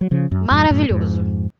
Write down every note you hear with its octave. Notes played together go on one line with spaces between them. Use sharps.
F#3
C#3 F3
F#2
F2 G#2
F#2 A2
F2 G#2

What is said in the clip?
Maravilhoso.